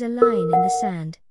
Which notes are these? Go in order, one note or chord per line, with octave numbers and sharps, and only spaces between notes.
A#4
F#5